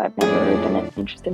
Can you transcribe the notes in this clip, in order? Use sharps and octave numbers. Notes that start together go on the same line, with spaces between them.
F2 A2 D4 G#4 D5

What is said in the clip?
i've never really been interested